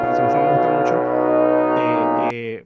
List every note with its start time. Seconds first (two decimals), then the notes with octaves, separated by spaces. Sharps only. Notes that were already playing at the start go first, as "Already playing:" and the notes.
Already playing: B1 B2 F4
1.10 D#4
1.81 B1 A#2